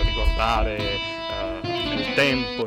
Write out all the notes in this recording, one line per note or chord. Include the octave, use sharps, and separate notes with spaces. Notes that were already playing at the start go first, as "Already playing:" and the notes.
Already playing: E4
E4
F4
E4
D4
C4
B3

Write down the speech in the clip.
a ricordare uh, nel tempo,